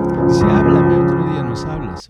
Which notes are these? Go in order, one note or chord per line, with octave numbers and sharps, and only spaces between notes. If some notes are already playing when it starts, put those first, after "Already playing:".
Already playing: C#2 C#3 F3
C#3 F3
C#2
C#3 F3